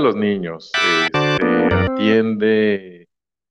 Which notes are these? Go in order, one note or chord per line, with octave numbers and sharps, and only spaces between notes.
E5 F#5 G5 A5 B5 D6
D3 F#4 C5 D5 A5 D6
A#3 B3 D4
F#2 A#4 D5
C4